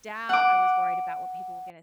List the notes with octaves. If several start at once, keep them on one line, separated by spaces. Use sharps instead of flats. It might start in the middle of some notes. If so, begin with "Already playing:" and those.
F#5 D6